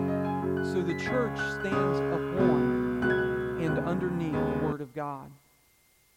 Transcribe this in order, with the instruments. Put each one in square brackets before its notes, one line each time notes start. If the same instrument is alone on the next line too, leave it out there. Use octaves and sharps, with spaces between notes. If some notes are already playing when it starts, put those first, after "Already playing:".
Already playing: [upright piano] F#2 C#3 F#3
D#5
G#5
F#2 C#3 F#3
F#6
B6
B6
C#2 C#3 G#3 C#4 G#6
F#6
F#6
C#2 C#3 G#3 C#4 D#6
C#2 B2 F#3 B3
C#2 B2 F#3 B3 F#6
G#6
F#6
D#2 C#3 G#3 B3 F#6
D#2 C#3 G#3 B3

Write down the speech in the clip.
So the church stands upon and underneath the word of God.